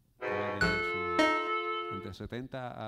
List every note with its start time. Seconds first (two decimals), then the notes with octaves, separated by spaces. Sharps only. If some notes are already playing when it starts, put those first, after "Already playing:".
0.21 G#2 B2
0.61 A#1 F4 A4 F#6
1.19 D#4 D#5